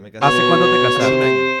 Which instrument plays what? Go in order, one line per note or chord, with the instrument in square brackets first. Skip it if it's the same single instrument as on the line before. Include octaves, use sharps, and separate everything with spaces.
[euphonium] B2 [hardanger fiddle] C#5
[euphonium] C3 [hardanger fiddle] C5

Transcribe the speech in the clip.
me casé. ¿Hace cuánto te casaste? Hace un año.